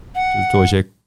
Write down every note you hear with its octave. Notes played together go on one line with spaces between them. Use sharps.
F#5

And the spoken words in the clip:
就是做一些